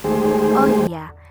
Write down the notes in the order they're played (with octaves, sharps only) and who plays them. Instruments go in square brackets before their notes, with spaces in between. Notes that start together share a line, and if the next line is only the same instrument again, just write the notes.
[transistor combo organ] D#3 G#3 A3 G4 G#4 C5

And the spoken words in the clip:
Oh iya,